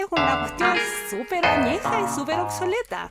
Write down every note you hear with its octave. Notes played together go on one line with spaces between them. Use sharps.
E2 D3 E5 F5
G3 A#3 F4
G#4 A#4
E2 G#2 B3 A4 C5 D#5
A#2 C#3
G#2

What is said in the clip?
es una cuestión súper añeja y súper obsoleta.